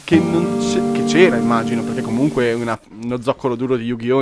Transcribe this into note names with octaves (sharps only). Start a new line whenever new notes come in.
D3 G3 A#3